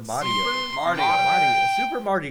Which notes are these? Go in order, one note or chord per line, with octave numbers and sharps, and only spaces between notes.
C6
G5